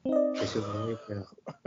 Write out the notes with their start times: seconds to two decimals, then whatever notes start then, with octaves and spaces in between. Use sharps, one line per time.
0.05 C4
0.09 D#4
0.12 D#5
0.16 D5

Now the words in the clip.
e sicuramente